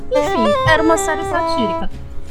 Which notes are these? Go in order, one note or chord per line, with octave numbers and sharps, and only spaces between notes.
D4
G4
E4
D5
C5
A4
G4
D4
E4